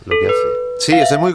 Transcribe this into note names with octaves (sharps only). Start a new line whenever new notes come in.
A4
B4
F5
E5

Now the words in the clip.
lo que hace. Sí, estoy muy,